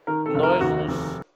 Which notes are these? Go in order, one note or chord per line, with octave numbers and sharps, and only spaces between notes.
D#3 A#4
A4
F1
A#4
D#2 F#4
F1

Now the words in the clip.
nós nos